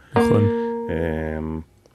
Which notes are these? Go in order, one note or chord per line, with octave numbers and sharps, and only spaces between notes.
A#3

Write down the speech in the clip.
נכון, אמ,